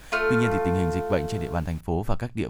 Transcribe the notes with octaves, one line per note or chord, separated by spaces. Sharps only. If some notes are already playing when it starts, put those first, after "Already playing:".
A3 F4 F6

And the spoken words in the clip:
Tuy nhiên thì tình hình dịch bệnh trên địa bàn thành phố và các địa